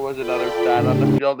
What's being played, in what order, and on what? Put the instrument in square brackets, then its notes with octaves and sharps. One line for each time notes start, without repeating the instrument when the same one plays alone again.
[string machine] F4 A4 D5 G5 B5
A2 C#3 D4 G4